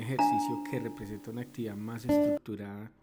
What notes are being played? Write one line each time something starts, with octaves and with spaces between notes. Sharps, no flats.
D4 A#5
D4